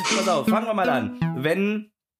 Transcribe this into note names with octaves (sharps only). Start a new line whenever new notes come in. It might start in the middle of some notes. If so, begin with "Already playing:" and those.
Already playing: A#5
A3
A3
B3
E3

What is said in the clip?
pass auf, fangen wir mal an. Wenn